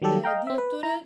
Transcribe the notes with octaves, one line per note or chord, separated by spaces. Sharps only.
D#3 F#3 G3 G4 A4
D#5 F5 G5 A#5
C4 E5
B4
E4 A#5